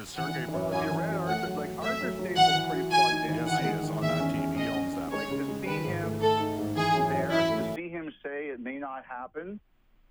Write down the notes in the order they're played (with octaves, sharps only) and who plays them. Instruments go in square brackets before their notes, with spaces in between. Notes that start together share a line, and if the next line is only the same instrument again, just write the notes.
[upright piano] E3 [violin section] F#5
[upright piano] E3
F#2
[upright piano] F#2 [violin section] G#5
[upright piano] E3
F#2
[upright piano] A3 [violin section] F#5
[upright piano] F#3
F#3
[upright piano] A3 [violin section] E5
[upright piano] F#3
F#3
[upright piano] E3 [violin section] F#5
[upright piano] E3
F#4
[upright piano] F#4 [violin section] G#5
[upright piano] D#4
E3
[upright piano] D#3 [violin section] F#5
[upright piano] G#3
D#3
[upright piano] E2 [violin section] E5
[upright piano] C#4
C#4
[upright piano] C#4 [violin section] D#5
[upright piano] C#4
C#4
[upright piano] G#3 [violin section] C#5
[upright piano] C#3
G#3
[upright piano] D#3 [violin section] B4
[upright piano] G#2
A3
[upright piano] A3 [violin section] A4
[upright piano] D#4
G#2
[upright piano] E3 [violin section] G#4
[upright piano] F#2
F#2
[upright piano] F#2 [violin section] E4
[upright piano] A3